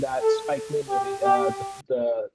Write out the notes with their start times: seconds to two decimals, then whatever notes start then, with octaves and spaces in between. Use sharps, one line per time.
0.21 A4
0.89 G4
1.23 G4